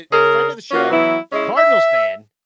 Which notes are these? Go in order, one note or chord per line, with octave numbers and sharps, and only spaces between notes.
C#3 G#4 A#4
A#3 C#4 F4 F#4
E3 F#3 B3 E4
G#3 C#4 E4
E5